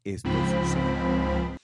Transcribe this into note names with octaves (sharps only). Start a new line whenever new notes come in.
C#2 G#2 F3 C4 B5